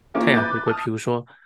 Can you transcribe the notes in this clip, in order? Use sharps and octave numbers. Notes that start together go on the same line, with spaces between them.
E3 F3 A#3 C4 C#4 D#4
B4 D6 G6 A6
A5 D#6 F6